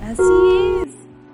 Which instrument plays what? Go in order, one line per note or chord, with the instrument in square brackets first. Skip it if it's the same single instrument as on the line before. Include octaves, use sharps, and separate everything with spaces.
[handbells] F#4 A#4